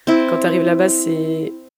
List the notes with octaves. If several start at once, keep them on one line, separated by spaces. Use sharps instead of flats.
C4 E4